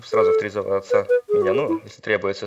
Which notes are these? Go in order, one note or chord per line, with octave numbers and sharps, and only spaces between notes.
A4
B4
B4
G#4
F#4
G#4
E4